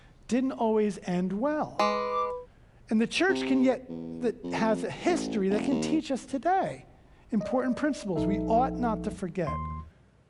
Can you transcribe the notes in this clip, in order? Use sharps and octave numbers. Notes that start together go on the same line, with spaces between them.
G#3 B4 D6
C3
E2
F2
A1
F1
D#2
D5 D#5
A#1 F3 D#4 A4 E5
D#2 C6